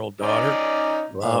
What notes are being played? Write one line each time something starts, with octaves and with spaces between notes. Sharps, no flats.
C#4 D#4 D5